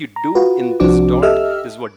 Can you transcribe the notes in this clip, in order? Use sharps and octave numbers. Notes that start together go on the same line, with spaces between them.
A#5
F4 F#4 B4
C2 F3 C4 D4 F#4 D6
G4 A4 D#5 E5 E6 F6